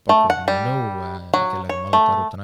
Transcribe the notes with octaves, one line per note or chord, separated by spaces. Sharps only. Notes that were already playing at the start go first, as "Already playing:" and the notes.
A3
F#5
G3
F#3
C#5
A3